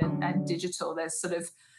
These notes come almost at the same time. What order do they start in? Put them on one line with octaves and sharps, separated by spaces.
D3 F#3 C#4 D4